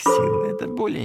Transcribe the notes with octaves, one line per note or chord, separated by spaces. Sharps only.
F4 A4 C5 B5 D6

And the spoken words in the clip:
сил. Это более